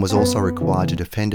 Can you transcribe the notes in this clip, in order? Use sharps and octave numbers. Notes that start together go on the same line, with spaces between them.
C4
F#2 B3
C#3 E3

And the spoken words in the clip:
was also required to defend